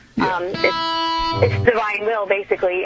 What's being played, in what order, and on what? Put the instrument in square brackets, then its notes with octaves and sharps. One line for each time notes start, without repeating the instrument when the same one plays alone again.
[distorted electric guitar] E4
[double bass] G2 A#2